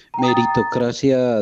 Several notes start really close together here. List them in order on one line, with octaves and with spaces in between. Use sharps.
A#5 G5 D#6 A6